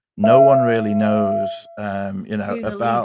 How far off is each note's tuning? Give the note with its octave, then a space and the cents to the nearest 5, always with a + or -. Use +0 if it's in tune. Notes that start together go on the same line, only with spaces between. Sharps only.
E5 +35